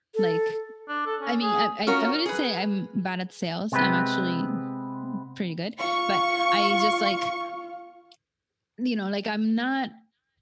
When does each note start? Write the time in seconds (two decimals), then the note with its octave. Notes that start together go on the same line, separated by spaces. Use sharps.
0.14 A4
0.89 D4
1.06 A4
1.21 C#4
1.42 G#4
1.87 C#4 F4 F#4 A#4 C#5
2.26 G#4 B4
3.72 C3 G#3 B3 C4 B4
5.79 F4 F5 C#6